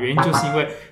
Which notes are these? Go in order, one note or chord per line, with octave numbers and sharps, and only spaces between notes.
C3 E3 C#5
A#2 C#3 F5